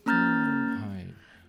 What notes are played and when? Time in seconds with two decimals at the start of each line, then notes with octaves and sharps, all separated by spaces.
0.06 A#3 C#4 A#5 F6 G6 A6